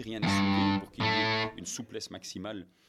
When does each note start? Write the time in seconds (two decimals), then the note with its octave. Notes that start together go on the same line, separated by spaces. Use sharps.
0.23 E2 G2
1.00 A2 A3